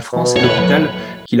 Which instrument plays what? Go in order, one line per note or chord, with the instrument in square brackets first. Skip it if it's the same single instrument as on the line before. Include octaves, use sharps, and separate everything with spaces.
[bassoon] B2
[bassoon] A2 [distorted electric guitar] C#5
[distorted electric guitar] B4
[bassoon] A2